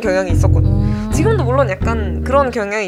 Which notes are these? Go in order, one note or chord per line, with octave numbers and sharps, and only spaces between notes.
D4
F1 A#1
E2 C3
D#2 C#3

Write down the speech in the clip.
경향이 있었거든요. 음. 지금도 물론 약간 그런 경향이